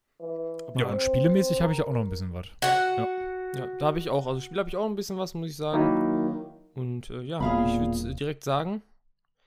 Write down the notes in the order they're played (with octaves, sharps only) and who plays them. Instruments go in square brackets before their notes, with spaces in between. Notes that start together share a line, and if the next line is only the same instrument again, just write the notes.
[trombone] E3
C4
A#4
[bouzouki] F#4 F#5
[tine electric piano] D#3 F#3 A#3 D#4 E4
[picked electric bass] E1 [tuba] A#2 [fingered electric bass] G3 B3 [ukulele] G#4 F5 B5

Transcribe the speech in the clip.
Aber ja, und spielemäßig habe ich ja auch noch ein bisschen was. ja, da habe ich auch, also Spiel habe ich auch ein bisschen was, muss ich sagen. Und äh, ja, ich würde äh, direkt sagen,